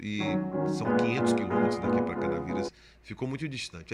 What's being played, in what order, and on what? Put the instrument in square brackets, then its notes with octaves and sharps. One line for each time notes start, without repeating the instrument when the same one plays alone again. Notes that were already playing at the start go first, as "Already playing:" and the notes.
[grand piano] D#3 F#3 C#4 F#4
D#3 F#3 C#4 F#4
A#2 G#3 B3 F4
A#2 G#3 B3 F4
A#2 G#3 B3 F4
A#2 G#3 B3 F4
C#3 G#3 B3 F4
C#3 G#3 B3 F4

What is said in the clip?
E são 500 quilômetros daqui para Canaveiras, ficou muito distante.